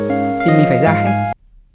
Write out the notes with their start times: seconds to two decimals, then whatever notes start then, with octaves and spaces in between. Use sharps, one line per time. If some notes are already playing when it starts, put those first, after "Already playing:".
Already playing: G#2 G#4 A#4 C#5
0.09 C#4 F5
0.40 F5
0.48 F3 D#5
0.87 G#2 F5
1.07 G#5